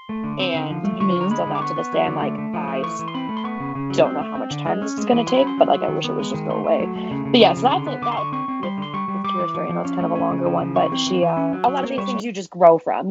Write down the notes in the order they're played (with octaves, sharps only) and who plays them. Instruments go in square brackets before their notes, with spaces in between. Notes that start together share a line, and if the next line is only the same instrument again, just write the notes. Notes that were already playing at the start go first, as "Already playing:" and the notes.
Already playing: [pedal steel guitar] C6
A3
D3
C4
D3
F3
A3
D3 C#6
D3 A#5
G#3 B5
D3
D6
B3 C#6
B3
F#3
D3
A3
A3
F3
A3
E3 C#6
E3
C6
C4 B5
A3
C6
B3 C#6
C#3
C#3
F#3
C4
A3
C4
D3
G#3
C#4
G#3
E3
F#3 C6
B5
C#4 C6
F#3
F#3
D#3
B3
G#3
D#3
A3 C6
A3
F#3
A3
C#3
C#3
F3
C#3
D3 C6
B3
D3 D6
C6
D3 C#6
C4 C#6
C4
G3 C6
D3 C6
G3 C#6
G3
G3 D6
E3
F3
F3
C#4
A3
C#4
C#3
F3
C#3
E3 C#6
C4
E3
E3
C#4
F#3
F#3
A#3
G3 C#6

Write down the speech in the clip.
and mm-hmm. even still not to this day i'm like i don't know how much time this is going to take but like i wish it was just go away but yeah so that's it that with with Kira's story. I know it's kind of a longer one, but she uh a lot of these things you just grow from.